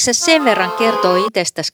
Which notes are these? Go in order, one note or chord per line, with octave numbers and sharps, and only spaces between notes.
F4
A4 D#6
A3 C5
G#4 B4 C5
C#5